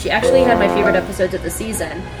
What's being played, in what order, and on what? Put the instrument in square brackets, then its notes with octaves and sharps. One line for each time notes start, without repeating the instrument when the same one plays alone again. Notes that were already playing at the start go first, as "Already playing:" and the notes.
[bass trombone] F2 [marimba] B4 C5
[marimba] E5 F6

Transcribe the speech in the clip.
She actually had my favorite episodes of the season